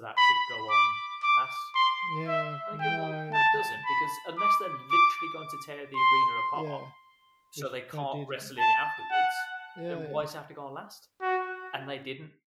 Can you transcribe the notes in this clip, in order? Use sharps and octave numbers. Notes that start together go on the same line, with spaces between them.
B5
D6
D6
C6
E5
G5
A5
B5
D6
D6
C6
A5
F#5
F#4